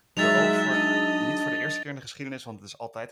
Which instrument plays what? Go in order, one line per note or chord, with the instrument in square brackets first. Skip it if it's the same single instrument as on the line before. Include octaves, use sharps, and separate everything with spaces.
[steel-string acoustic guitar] F#3 D#4 G#4 [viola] G#3 E5 [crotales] A6 F7
[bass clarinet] D4 [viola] D#5